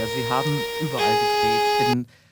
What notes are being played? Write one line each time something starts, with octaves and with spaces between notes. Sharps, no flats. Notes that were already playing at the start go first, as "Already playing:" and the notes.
Already playing: A#4
G#4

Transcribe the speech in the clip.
Also sie haben überall gedreht, in